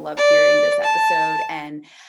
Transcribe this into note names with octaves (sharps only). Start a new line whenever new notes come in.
D5
A5